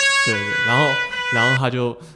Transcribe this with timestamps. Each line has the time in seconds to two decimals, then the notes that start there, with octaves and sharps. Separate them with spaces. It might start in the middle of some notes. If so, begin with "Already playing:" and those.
Already playing: C#5
0.33 B4
1.11 B4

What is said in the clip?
对对，然后然后他就